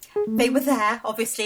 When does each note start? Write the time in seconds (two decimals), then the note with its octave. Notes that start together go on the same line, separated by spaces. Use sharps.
0.16 G#4
0.27 A3
0.38 C4